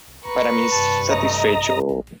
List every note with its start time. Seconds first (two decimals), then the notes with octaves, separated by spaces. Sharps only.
0.24 B4 A#5 C#6
0.71 G2 C3 A5
1.10 A3 D#5 A#5